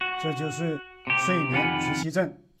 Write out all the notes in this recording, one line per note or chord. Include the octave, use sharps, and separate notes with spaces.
F#4
C3 G4
F2 D#3 F4 F#5 G#5 B5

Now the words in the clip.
这就是睡眠窒息症。